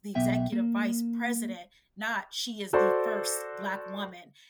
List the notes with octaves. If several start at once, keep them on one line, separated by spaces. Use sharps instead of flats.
B1 B3 E5 G5
A#3
F#4 A4 C5 D5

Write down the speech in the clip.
the executive vice president, not she is the first Black woman.